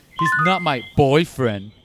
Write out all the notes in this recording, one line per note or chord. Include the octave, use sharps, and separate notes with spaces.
C6
A6
F#6
D#6
C7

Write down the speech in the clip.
He's not my boyfriend.